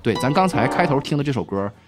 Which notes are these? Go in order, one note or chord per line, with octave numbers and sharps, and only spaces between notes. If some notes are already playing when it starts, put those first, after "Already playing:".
E3 B5
D2 F#3 A#3 D4 D5 G5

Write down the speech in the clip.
对，咱刚才开头听的这首歌，